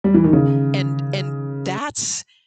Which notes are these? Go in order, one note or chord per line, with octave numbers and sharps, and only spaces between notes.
G3
E3
D#3
C#3